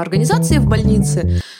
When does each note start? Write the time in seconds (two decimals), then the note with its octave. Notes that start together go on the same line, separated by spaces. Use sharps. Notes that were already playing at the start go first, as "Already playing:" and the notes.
0.15 D#3
0.32 E3
0.50 C#2
0.65 D1
0.84 C2
1.00 D3
1.23 F2